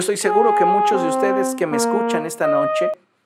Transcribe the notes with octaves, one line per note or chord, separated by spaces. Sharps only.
G#4
C4
A#3
D#5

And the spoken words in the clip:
estoy seguro que muchos de ustedes que me escuchan esta noche